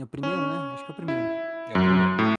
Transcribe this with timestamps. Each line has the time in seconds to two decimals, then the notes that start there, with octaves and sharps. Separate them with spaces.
0.23 C#4
1.08 E4
1.75 F#2
2.19 A2